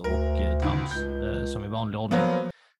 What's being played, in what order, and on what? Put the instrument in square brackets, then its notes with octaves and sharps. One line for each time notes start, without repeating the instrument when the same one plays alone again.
[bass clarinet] D2 [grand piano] A#4
[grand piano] C#2 G#2
[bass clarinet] C#2 [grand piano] G6
[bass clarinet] F3 [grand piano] F#3 A#3 B3